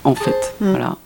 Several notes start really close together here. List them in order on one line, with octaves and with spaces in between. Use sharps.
A5 G#4 C5